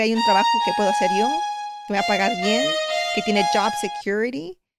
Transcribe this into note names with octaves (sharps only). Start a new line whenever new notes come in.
A#5
G#5
F5
D#5
F5
G#5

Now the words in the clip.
hay un trabajo que puedo hacer yo, que me va a pagar bien, que tiene job security.